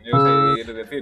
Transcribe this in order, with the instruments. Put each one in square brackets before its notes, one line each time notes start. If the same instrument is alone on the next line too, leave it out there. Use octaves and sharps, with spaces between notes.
[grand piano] C#3 [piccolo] E6